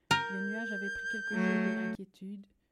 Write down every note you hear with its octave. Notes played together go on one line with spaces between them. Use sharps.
A#4 G6
F#3 A3